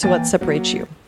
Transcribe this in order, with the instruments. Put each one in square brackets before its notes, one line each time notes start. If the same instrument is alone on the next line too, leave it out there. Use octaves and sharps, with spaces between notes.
[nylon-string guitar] E3 A#3 G#5 [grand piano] G5 A6
[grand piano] F#3 [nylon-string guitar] A#3